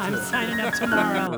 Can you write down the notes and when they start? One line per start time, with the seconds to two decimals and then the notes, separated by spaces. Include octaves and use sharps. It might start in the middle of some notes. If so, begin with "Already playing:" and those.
Already playing: F#2 C#3 F6
0.13 F#6
0.33 G#6
0.53 A#6
0.73 G#6
0.87 F6
0.91 F3 C4 D#4 F#6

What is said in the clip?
I'm signing up tomorrow.